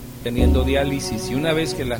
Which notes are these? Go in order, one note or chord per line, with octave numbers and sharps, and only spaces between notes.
G1 D2 F#3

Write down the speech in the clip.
teniendo diálisis y una vez que la